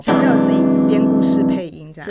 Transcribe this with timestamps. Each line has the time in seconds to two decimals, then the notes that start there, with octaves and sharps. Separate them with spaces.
0.08 F#2 C3 E3 G#3 D4